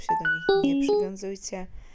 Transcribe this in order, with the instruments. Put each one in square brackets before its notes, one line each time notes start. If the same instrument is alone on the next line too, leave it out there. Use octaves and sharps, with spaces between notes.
[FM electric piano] A5
F#6
G4
C#4
G#4